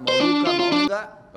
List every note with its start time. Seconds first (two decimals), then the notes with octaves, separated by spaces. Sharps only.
0.08 C5
0.20 D4
0.47 F4
0.59 F4
0.72 D4